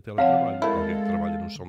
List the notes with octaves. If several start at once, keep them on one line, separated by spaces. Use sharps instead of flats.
F3 C4 C#5 F5 F#5
G#3 A3 E4 A4 A#4